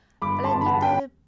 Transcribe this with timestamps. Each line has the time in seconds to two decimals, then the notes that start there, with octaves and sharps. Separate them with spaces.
0.22 G1 B5 D6
0.44 A5 C6
0.55 G1
0.61 B5
0.66 F#5 A5
0.82 G5